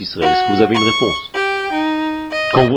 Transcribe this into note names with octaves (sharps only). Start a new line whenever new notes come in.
F#4
C#6
G4 G5
D#4
D#5